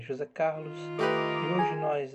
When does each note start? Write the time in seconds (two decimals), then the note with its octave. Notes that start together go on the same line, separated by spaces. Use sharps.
0.54 D#3 F4
0.99 A3 G4 B4 D#5 A#5 D6
1.59 G#4 G#5